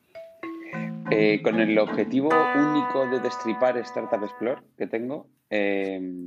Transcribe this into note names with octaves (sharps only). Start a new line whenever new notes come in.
E5
E4
E3 A3
D#3 E3 A3 C4 D4
F3 F#3 B3 C5
A3 A#3 C4 D4 E4 A4
B3 B4 D5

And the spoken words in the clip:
Eh, con el objetivo único de destripar Startup Explore que tengo, eh,